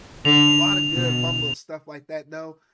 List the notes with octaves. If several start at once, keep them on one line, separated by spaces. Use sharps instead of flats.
D3 F7
B2